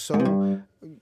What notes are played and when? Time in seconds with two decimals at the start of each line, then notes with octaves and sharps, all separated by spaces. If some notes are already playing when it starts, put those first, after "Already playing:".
0.14 G#2
0.20 C3
0.25 G2